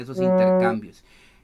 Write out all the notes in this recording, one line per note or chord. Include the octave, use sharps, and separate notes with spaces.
F#3